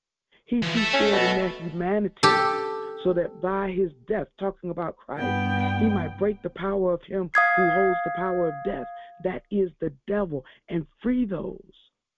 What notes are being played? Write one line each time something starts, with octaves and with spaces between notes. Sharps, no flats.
E3 F3
A4 E5
C#4
B2
G4 A4
G2 B3 G5
F5 D#6 G#6 C7